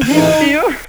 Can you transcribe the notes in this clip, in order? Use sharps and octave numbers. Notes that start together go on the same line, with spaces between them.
A1 G#2 E3 D#4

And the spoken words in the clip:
hep diyor.